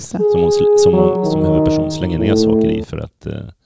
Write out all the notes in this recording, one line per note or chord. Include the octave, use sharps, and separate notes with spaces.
G#4
F#3
D#3
A2